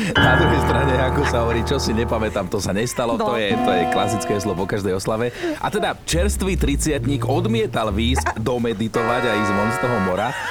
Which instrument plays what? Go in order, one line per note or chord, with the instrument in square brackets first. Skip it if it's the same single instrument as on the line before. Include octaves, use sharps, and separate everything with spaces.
[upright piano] D#1 F6 G6 G#6 F#7
[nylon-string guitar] B3 [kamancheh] F4 E5
[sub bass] C#2
B1
A1
A#2
D#2
[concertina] F#4 A#4 C#5 E5